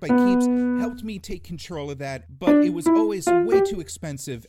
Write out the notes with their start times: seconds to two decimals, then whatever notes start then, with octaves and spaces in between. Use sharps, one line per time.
0.09 B3
2.47 D4
2.86 E4
3.27 F4
3.52 G4